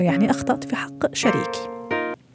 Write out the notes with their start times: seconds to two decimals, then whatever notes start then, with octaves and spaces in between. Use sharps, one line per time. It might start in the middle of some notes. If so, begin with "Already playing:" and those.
0.08 C#3
1.23 A#3 A4 C5
1.91 D#4 F4 A#4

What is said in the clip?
يعني أخطأت في حق شريكي؟